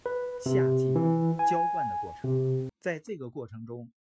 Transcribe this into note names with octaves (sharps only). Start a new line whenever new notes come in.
B4
C3
E3
G#5
C3